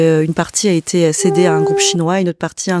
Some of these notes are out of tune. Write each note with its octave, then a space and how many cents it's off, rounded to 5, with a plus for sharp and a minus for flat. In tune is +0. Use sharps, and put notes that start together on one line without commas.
G4 +20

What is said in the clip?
euh, une partie a été cédée à un groupe chinois, une autre partie à un